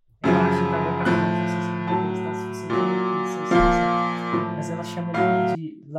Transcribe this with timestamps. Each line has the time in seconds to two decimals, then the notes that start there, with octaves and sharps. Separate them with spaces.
0.24 F#2 C#3 F3
1.05 A2 F3 F#6
1.87 A2 F#3 A5
2.70 A#2 F#3
3.51 A#2 F3 F5
4.32 A2 F3
5.14 A2 F#3 F5